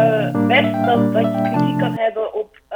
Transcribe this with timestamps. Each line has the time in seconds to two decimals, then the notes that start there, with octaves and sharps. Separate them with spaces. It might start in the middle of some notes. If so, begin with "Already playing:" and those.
Already playing: C3 E3 A#3 D4 F5
0.34 A2 G3 A#3 D4
0.64 E5
0.74 G5
0.84 F5
0.94 A#2 G3 A#3 D4 D5
1.24 E5
1.34 G5
1.45 G5
1.54 C3 F3 A3 D4 A5